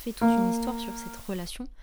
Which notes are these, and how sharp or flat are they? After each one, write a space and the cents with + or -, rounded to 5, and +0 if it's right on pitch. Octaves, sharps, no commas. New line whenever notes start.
A#3 -10